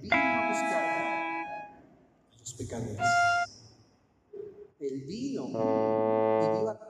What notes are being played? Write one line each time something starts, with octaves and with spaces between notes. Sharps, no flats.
E4 F5 G#5
F5
A2